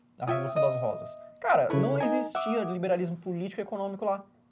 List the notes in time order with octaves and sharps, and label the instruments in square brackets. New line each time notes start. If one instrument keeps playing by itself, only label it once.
[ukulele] F4 C#5 G5 [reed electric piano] E5 D#6
[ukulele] D#5
[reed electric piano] C#3 A4 [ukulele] E4 B4 C#5
[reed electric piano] D#4 D#5 G#5 [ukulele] A#4
[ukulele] E5 [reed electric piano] F#5 D6 D#6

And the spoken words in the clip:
a Revolução das Rosas. Cara, não existia liberalismo político e econômico lá.